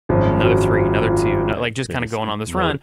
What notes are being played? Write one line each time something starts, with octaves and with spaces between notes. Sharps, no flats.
G#1 F#2 F3
F#4
F4
F4